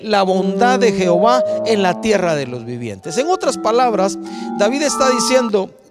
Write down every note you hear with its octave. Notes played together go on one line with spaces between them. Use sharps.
G3
D#5
A2
F4 A4 F#5
F#3 G3 E4
G#3 A#3 F4 F#4 G5 G#5
A#3 A4 A5 A#5 D6 E6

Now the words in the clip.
la bondad de Jehová en la tierra de los vivientes. En otras palabras, David está diciendo,